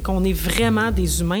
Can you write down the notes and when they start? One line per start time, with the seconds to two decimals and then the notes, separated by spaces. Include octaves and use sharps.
0.01 A1
0.33 F#1
0.61 G#2
0.90 C2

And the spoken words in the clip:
qu'on est vraiment des humains